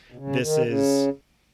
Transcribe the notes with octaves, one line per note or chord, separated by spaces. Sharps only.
B2
C#3
D#3
C#3